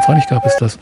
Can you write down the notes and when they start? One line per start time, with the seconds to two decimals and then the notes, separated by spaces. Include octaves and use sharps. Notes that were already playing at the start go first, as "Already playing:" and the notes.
Already playing: G5
0.43 C#5